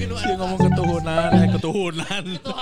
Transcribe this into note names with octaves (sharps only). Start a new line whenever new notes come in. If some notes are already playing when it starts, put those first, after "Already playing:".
Already playing: F#2 F#3
F#5
F#2 D3 F#3 A5
F#5
G5
E5
F#5
A2 F#3 G5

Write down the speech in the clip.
dia ngomong ketuhanan, eh ketuhanan.